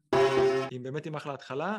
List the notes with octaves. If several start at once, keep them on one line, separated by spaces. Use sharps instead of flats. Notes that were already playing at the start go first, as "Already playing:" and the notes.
C3 G4
G4